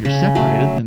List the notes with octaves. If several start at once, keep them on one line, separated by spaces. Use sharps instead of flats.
C#3
F#3 A3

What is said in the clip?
you're separated, then